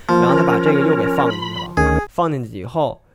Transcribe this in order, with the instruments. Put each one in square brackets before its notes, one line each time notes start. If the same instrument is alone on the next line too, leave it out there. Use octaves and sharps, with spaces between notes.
[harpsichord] F3 [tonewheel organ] A#3
[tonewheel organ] C#4 A#4
B5
[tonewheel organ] D2 D#3 C#4 [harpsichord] G#4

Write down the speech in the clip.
然后他把这个又给放进去了。放进去以后，